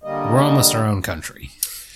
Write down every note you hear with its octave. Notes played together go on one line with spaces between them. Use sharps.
D3 G3 A#3 D#5